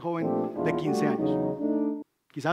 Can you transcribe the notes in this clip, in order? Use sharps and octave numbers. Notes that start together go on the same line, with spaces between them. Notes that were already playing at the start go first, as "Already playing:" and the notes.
A#2 F3 A3 C4 D4 G4
A#1 E2 G#3 D4 E4 F4
G3 A3 D4 F#4 G4
E2 C#3 F#3 D#4
A3 D4 D#4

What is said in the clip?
joven de 15 años. Quizás